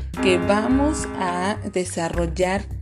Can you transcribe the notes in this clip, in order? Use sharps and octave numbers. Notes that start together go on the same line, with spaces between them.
F2 G#3